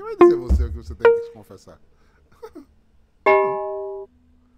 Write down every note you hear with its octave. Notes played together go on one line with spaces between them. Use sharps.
F4
A#4
G4 D#5 G#5 B5